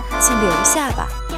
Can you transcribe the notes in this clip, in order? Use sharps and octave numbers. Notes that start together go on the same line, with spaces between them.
A3 D4 F4 D6